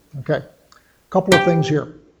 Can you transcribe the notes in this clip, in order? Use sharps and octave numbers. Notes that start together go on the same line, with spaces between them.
G4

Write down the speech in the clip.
Okay, a couple of things here